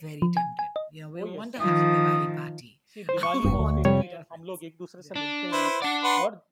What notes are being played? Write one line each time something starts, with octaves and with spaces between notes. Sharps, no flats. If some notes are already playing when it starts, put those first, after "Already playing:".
F3
G#5
G#5
D#5
D#3 F3 D#6
C5
C#6
F1 G2
D2
F2 C3 G3 C#5
D4
E4 B4 C5
D4 D5 F#5
B4 F#5 C6